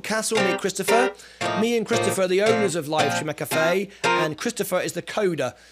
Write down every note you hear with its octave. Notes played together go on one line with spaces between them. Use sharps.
G3 C4 G4 A#4
G3 C4 G4 A#4
A2 F3 A#3 D#4
A2 F3 A#3 D#4
A#2 F3 C4
A#2 F3 C4
F3 C4 F4 A#4
F3 C4 F4 A#4